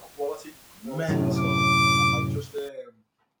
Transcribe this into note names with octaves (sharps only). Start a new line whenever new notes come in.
F#2 A2 C3
D6